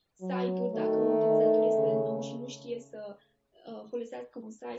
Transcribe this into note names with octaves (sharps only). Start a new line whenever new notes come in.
F#3
D#3 A3
D#3
C#3